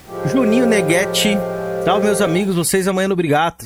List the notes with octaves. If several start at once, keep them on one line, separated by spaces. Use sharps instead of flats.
A2 F3 G#3 A3 G4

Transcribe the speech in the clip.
Juninho Neguete. Salve, meus amigos, vocês amanhã no Brigato.